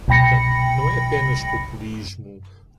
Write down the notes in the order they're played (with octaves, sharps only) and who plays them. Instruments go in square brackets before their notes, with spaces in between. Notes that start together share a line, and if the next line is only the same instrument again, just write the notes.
[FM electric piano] C2 B2 G5 B5 A#6 C#7